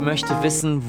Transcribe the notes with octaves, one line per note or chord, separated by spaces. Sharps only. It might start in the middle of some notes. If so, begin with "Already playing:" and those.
Already playing: D#3 A#3 C#4
A#4
D#3 F4 G#4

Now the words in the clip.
möchte wissen,